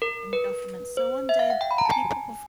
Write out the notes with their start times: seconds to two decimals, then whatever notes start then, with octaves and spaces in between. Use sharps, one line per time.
0.02 A#4
0.33 B4
0.97 C5
1.29 E5
1.39 F5
1.50 F#5
1.61 G5
1.71 B5
1.78 A#5
1.85 A5
1.91 G#5